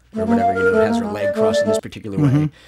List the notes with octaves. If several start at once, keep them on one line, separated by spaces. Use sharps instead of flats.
A3
A#3
F5
A#4
A3
A#3
G#3
D5
A3
D5
A3